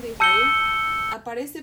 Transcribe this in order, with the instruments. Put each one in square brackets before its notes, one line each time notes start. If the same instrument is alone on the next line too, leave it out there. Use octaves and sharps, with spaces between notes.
[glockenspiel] A5 E6 G6 C#7 G7